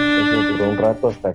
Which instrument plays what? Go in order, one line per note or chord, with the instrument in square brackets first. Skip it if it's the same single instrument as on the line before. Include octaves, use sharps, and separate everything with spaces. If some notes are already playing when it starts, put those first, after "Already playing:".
Already playing: [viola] D4